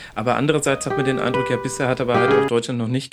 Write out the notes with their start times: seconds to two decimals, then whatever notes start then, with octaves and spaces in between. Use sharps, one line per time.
0.66 D#5
0.90 G4
1.34 B4
2.14 G4 D#5 F5 G5
2.28 C#3 G#4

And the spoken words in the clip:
Aber andererseits hat man den Eindruck, ja bisher hat aber halt auch Deutschland noch nicht